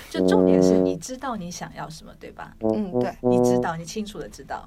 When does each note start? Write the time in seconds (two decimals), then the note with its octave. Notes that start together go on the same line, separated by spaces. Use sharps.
0.17 F#2
2.63 A2
2.93 B2
3.24 B2